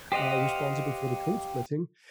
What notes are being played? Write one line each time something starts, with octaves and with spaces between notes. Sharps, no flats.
G4 C5 D#5 F5 F#5